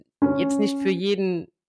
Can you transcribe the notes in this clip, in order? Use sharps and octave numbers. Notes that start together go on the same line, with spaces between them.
C#4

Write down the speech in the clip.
jetzt nicht für jeden